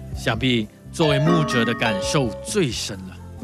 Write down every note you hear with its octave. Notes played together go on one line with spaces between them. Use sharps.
D#5 E5 A5
A#3 C#4 G#4 C#6
D#6 A#6
C#5 A5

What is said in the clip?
想必作为牧者的感受最深了。